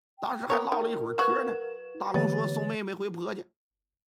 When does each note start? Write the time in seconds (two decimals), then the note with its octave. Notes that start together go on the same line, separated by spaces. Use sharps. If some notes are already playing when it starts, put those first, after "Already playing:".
0.19 G5
0.50 B3 A#4 C#5
0.72 D#3 A#4
1.18 F#3 F#4 B4 E7
2.14 D3 E3 B3 G4 A6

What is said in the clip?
当时还唠了一会儿嗑呢。大龙说送妹妹回婆家，